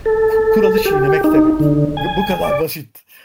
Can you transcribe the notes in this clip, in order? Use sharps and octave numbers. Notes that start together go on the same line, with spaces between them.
A4
G4
D#4
D3
G#5
D5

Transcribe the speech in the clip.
ku- kuralı çiğnemek demek. Bu kadar basit.